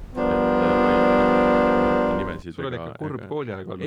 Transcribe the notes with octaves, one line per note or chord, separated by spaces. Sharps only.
F3 G3 B3 D4 A#4 C5